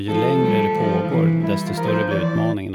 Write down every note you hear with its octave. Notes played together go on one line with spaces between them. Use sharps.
F3 A4
G3
F3
E3
G3 E4
F4
F3 A#4
C5
E3 D5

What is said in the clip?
ju längre det pågår desto större blir utmaningen